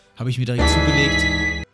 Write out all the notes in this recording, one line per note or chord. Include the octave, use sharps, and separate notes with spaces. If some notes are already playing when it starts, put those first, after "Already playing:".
D2 G#2 E3 D4 G#4 B6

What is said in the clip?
Habe ich mir direkt zugelegt.